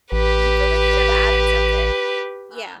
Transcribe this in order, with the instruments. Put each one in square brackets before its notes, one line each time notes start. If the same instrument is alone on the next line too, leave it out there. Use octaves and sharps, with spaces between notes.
[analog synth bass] A1 [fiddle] G4 B4